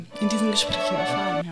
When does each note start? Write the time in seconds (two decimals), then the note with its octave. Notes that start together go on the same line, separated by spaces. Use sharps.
0.12 A3 D4 A4 B4 D5
0.68 C#5 E5
0.96 D5 F#5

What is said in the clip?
in diesen Gesprächen erfahren.